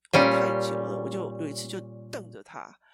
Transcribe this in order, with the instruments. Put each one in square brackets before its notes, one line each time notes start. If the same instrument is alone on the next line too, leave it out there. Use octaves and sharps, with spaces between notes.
[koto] A#2 G3 C#4